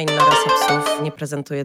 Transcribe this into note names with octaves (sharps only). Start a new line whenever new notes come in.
D5
C5
D4 A4 A#4
C5
G5
F#5
D#5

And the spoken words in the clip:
inna rasa psów nie prezentuje